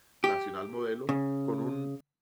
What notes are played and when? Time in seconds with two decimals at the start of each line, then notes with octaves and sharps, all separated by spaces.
0.24 G4
1.09 C#3